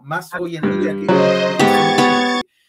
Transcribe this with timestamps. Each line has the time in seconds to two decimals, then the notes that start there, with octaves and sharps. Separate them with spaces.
0.63 G2
1.08 C#3 F#3 C5 D#5
1.59 G#2 B3 G4 C#6 G#6 A6
1.98 B3 C#5